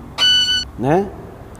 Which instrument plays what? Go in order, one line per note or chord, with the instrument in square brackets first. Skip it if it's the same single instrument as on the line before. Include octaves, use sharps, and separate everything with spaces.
[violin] F#6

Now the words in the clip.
Né?